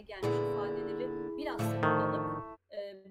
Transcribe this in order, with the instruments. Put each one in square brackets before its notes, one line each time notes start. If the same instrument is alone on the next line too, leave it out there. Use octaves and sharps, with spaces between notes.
[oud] A#2 D3 B3 [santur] E4 [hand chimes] G#4
[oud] A2 D3 F3 [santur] E5
[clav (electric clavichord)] D#3 [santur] A3 [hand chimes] C#6